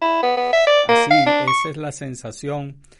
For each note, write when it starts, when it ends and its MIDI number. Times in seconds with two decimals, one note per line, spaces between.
0.01 0.20 64
0.23 0.35 59
0.37 0.50 59
0.53 0.66 76
0.67 0.82 74
0.88 1.03 58
1.11 1.22 77
1.26 1.42 62
1.47 1.63 85